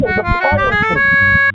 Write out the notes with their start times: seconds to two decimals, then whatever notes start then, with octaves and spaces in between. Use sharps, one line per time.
0.06 F#4
0.23 F4
0.40 F#4
0.58 G4
0.71 G#4
0.83 A4
0.96 C#5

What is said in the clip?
it a power thing.